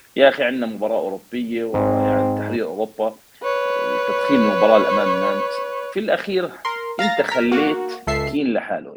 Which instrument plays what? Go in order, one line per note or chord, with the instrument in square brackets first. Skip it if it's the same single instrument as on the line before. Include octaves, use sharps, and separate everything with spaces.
[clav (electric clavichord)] G#2 [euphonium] C4
[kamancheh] B4 C#5
[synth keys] A#4 C6
F5 A#5 A6 A#6
A#4 B6
A#3 F#4
C#2 A4 E5 C7